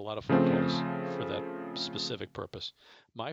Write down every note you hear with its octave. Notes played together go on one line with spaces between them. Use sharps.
C#3 F3 A3 C4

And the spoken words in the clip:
lot of phone calls for that specific purpose. My